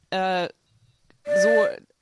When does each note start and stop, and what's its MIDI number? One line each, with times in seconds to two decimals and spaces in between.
1.27 1.66 74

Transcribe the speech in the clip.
äh, so,